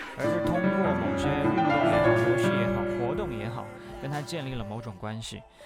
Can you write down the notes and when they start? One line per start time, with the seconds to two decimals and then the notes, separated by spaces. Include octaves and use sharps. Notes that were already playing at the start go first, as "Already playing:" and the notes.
0.24 A2 D5
0.44 A2
0.54 C#5
0.64 G3
0.84 F2
1.05 C#4
1.23 D3
1.44 A2
1.58 G5
1.65 D4
1.70 F5
1.81 E3 E5
1.93 D5
2.04 A#2 C#5
2.24 A#2
2.44 G3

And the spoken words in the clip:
而是通过某些运动也好、游戏也好、活动也好，跟他建立了某种关系。